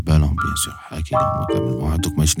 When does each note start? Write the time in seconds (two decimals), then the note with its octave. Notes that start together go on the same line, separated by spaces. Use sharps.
0.38 D6 E6 F6
1.13 D#5 G5 B5 C#6 D6 E6
1.48 E4 G4 A4 D5 F#7
1.99 D4